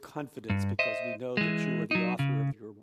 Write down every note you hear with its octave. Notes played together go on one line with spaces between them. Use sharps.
G2
C5 D#5 E5
E3 G#3
F#3 D#4
C#3